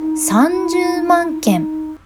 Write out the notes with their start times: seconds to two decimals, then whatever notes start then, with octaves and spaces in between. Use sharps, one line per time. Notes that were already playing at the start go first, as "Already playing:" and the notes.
Already playing: D#4
0.48 E4
0.94 D#4
1.05 D#4
1.17 E4
1.29 D#4
1.41 D#4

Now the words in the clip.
30万件